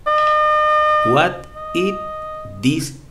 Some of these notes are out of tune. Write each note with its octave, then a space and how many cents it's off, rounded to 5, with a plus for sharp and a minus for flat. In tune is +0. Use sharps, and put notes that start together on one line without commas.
D#5 -40
D#5 -5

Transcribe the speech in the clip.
What is this